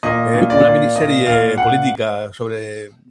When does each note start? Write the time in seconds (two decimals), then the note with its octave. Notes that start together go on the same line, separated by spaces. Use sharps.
0.03 A#2 D#5
0.34 A#2
0.50 D5
0.65 A#2
0.96 A#2 D#5
1.27 A#2 F5
1.58 A#2 F#5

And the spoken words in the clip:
Eh, una miniserie política sobre